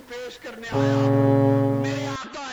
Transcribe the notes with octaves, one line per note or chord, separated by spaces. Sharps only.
A#2 C#3